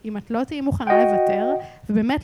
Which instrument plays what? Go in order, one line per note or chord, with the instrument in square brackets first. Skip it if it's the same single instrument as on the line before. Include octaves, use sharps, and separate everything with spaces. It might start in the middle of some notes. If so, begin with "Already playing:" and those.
[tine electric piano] F#4 D#5 F#5 G5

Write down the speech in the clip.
אם את לא תהיי מוכנה לוותר, ובאמת